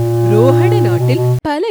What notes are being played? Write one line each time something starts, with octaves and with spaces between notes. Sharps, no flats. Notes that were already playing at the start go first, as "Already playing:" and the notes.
Already playing: A#2
A#2
B2
B2